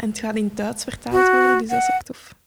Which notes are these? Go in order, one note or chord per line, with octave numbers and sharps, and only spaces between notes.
F#4
F#5